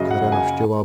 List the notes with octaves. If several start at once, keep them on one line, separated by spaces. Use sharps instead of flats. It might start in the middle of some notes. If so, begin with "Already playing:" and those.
Already playing: F#2 C#3 F#3 D#5
F#5
G#5